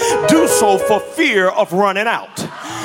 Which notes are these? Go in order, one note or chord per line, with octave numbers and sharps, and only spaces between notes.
A#4
G#4 B4
B4 D#5
A#4 C#5
G#4 B4
C#5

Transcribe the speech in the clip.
do so for fear of running out.